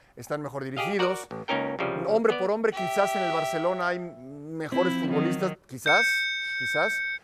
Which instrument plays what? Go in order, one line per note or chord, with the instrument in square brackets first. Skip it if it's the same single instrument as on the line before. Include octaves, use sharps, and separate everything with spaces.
[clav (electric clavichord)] G4 G#4 D#5 F5
F#4 A#4 D5 F#5
A1
C#2 A#3 C#4 D#4 A#4 G5
C2 C#3 F3 G3
B3 D5
[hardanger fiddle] G4 E5
[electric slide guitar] F3 C4 [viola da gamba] E4
[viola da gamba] D#3 F#3
[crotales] G6 C#7